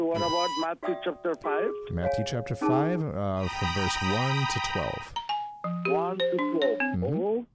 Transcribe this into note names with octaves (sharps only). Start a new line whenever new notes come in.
B5
F#4 D5 E5 G5 D#6
F#4 G#4
C#5 F5 G#5
C#4 D#4 G#4 A#4 A5
G5 A#5 B5 D#6
A#5
G#5
F3
G4
C5
D4
C#5
C4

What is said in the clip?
What Yeah. about Matthew chapter 5? Matthew chapter five, uh, from verse one to twelve. 1 to 12. Mhm.